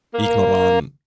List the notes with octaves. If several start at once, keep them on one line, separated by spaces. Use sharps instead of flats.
A#3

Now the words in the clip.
ignoraan